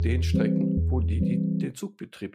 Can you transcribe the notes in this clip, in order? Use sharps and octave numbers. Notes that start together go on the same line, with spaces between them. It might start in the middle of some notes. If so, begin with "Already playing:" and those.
Already playing: E2
E3 G3 C4
E2
E3 G3 C4